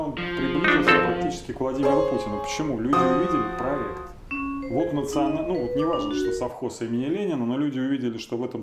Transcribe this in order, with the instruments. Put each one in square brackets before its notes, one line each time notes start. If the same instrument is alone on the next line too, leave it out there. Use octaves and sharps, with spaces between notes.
[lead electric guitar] F3
[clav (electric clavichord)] D4 D#4
G#1 C4 A4
[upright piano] G#4 C5 C#5
F3 F#4 C5 D#6
[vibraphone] C#4
C5
G#4
D#4
D#5
B4
D6
D4
F#4
A#4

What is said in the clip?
он приблизился практически к Владимиру Путину. Почему? Люди увидели проект. Вот национальный, ну вот неважно, что совхоз имени Ленина, но люди увидели, что в этом